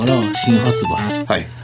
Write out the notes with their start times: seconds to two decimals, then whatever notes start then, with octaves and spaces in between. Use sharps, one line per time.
0.08 F4
0.23 D#4
0.35 F#5
0.50 B3
0.66 A4
0.85 A5
0.98 G#2
1.09 D4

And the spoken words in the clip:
から新発売。はい。